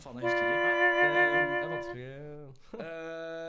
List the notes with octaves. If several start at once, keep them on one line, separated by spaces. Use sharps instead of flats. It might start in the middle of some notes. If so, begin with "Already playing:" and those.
F4 D5 B5